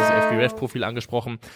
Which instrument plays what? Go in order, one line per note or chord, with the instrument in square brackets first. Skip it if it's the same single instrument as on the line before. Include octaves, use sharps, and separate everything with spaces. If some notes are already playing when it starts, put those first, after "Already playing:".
Already playing: [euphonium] A3 [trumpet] D#4